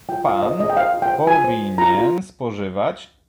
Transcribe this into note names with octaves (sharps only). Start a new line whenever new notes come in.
F4 G5
F4 F5
C5 D#5
G#4 D#5
G5
C5 F5
F4
G5
C5
F4 G#5
C5
C5
F4 A#5
F4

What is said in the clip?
pan powinien spożywać